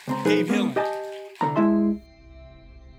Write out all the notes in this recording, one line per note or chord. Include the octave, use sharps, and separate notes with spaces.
C#2 C4 A#5
B1 F3 D#4 G#4 B4
G#3 A#3 B3 C#4
G4 D#5 G#5 A5
C2 D3 F#3 A#5
G2 G#3 E4 E5 A5 C6